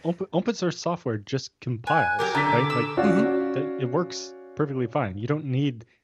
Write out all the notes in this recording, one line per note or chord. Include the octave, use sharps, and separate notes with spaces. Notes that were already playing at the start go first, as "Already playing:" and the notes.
G#5 F#6
F#3 G4 A#4 D6
D3 A4 A#5 B6
E6
C#4 F#4 D5 F5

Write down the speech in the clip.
Open, open source software just compiles, right? Like mm-hmm. it, it works perfectly fine. You don't need